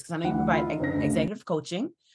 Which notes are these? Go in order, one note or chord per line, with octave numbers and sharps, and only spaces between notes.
D2 E3 F#5
E4 F4
D4 D#4
F#1 D3 A#6
D2 C#3